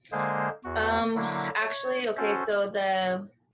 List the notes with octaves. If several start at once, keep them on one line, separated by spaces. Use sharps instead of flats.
D3 G#3 A#3 G#4 C5
E2 F#4
D3 F#3 A#3 E4
C#5
C#4 F#4 A4 C5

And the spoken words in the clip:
Um, actually, okay, so the